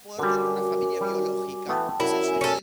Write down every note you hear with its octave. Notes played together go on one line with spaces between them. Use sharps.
F#2 D3 G3 F#4 G#5 D6
G3
E3 A3 B3 G5 A5
F#2 D4 E4 F#5
G#5
C#4 A4